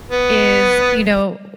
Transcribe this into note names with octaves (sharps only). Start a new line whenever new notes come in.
B3